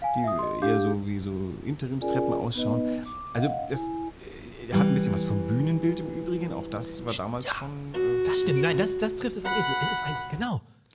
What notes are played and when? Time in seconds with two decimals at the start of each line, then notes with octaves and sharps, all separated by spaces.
0.02 F5 G#5
0.24 E5 D#6
0.39 D#5 C6
0.62 D4 G4 F5 D6 G6
2.01 C#4 F4 G#4 A#4 D5 G#5
2.54 B3 D#4 B4 D#5
3.05 D6
3.36 D#5 F5 F#5
3.73 E4 G#5
4.73 E3 G3
7.94 F#4
9.45 F#5 B5